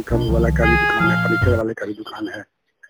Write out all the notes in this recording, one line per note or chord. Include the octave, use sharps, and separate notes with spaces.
A#1 B2 D4
C2 D#3 F3
G#4
A#2 F3 F5
A1 F#2 A#2